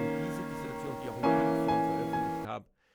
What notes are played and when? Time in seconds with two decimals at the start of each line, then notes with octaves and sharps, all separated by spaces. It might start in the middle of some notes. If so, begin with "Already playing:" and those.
Already playing: D#3 A#3 C#4
1.23 E3 A#3 C#4 G#5
1.68 G#5
2.13 G#5